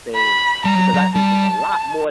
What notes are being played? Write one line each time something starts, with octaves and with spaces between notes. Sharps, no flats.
B5
G3 A#5
F#3
F#3
G3 A5